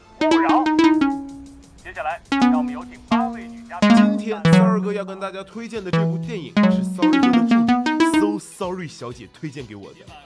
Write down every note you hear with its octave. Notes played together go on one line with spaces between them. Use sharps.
D#4
E4
D#4
D#4
E4
D#4
C#4
C#4
B3
A#3
G#3
A#3
G#3
E3
F#3
E3
G#3
F#3
D#4
C#4
B3
A#3
A#3
B3
D#4
E4
D#4